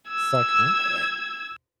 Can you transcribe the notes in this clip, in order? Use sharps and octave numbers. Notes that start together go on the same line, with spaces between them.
E6 G#6